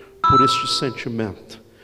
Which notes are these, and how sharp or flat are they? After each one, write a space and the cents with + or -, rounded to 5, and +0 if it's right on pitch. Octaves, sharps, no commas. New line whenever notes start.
B5 +0 E6 +5